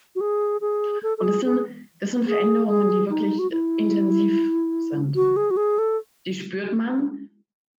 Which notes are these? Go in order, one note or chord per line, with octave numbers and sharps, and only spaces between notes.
F#4
G#4
G#4
A4
A4
G#4
G#4
G#4
G#4
D#4
F#4
E4
F#4
G#4
F#4
G#4
A4